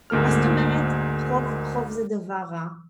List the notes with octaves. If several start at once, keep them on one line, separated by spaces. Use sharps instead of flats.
D2 G#2 A#3 A4 F6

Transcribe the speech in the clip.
מה זאת אומרת חוב, חוב זה דבר רע?